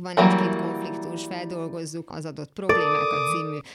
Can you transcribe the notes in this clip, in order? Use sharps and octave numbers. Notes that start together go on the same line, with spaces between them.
E3 F#3 G3 A#3
A4 A#4 D5 D6 D#6